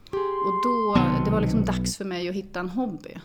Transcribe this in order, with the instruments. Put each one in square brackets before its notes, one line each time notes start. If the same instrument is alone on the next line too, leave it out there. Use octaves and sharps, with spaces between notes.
[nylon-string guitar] G4 G#4 [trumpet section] C6
[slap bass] B1 B3 [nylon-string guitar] C3 D#3 A5